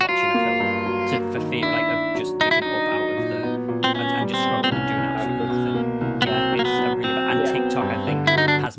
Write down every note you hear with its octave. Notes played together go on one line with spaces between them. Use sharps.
F#4
F#3 F4
A#3
G2
F#3
A#3
D#3
D4 E4
D4
F#3
F#3 D#4
E4
D4 D#4
F#3
A#2
B3
A#2
C4
B3 C#4
G3
C4
B3
C4
C2 C#4
C2
B2
B2
A#3
C2
B3
F#3 C4
F#3
A#3
B3
F#3
F#3 C4
F#3
B3
G2
D3
E4
F#3 D#4
D4